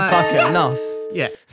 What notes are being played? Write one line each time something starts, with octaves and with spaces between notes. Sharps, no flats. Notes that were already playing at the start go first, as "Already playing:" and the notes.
D#4 A4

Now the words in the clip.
fair fucking Yeah. enough. Yeah,